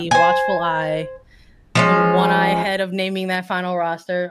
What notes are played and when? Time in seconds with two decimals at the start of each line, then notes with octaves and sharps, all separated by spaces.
0.11 C5 G#5
1.75 F3 G#3 C#4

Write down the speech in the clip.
the watchful eye and one eye ahead of naming that final roster.